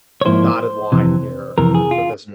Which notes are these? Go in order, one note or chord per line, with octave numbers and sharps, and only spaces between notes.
C#5
G#2 F3 A#3 E4 C5
F2 C3 E3
F2 C3 E3 A#4
G#4
F4